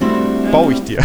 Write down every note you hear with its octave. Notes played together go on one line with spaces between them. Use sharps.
G3 A3 C4 D4 E4 F#4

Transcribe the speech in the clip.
Baue ich dir.